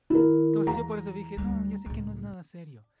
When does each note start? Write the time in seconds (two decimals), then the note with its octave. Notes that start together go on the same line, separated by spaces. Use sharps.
0.10 D#3 E4 A#4
0.67 E2 A#5
1.37 D2 G3
1.86 C#2 A2